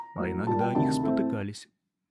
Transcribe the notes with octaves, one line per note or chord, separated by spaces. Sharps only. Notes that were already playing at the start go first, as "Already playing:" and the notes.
Already playing: A#5
A2 F#3 A#3
A#2 G3 A#3 A5
G5
D2 C3 D#3 A5
A2 A3 C4